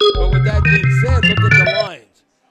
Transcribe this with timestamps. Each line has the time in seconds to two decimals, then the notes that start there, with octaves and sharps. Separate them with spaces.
0.01 G#4
0.15 F#1
0.33 C3
0.53 D#2
0.65 D#3
0.84 C3
1.08 E2
1.23 F3
1.37 A2
1.51 D3
1.66 E5